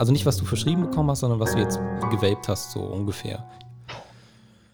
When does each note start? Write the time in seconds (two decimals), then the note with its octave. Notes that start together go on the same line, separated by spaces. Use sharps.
0.16 G2
0.30 F#2
0.52 A2
0.67 F4
0.82 C4
0.97 D2
1.45 D#1 F#3 A#4 G6 G#6
2.01 F4 F#4 G#5 B5 C#6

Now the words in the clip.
Also nicht, was du verschrieben bekommen hast, sondern was du jetzt gewaped hast, so ungefähr.